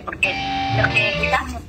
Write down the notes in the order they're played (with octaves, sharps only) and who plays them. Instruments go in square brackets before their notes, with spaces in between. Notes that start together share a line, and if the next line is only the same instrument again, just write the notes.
[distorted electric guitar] C#3 G5
[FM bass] A#2
[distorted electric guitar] D4
[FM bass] E3 [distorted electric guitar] D4 D5